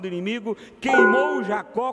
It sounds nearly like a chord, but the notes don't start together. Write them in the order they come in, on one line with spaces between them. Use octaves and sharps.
G5 C5 F#4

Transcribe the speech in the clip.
do inimigo, queimou Jacó